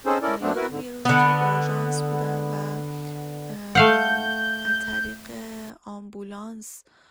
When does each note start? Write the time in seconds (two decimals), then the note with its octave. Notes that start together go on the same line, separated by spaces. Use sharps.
0.06 C4 C#4 D#4 G#4 A4 C5
0.22 C#4 E4 A4 A#4 D5
0.41 F#2 A3 B3 C4 D4
0.56 E4 F#4 A#4 B4
0.70 G#2 D3
1.05 D3 B3
3.75 A3 F5 F#5 G6